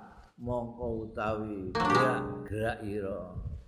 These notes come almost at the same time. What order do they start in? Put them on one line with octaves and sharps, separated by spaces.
A#3 F#3 D4 G4 G#3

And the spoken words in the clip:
mongko utawi gerak-gerak ira